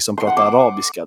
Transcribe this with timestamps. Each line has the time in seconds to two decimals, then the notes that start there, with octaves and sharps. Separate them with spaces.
0.18 C6
0.27 F#5
0.37 D6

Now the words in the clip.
som pratar arabiska?